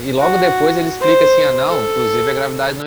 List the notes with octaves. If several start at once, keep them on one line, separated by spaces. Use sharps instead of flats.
F#4
C5
A4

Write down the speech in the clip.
e logo depois ele explica assim, ah, não, inclusive a gravidade não